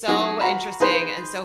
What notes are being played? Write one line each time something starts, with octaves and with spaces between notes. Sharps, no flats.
F#3 D#4 F#4 G#4
F#4 F5 A#5 B5
D#4 G#4 B4 C5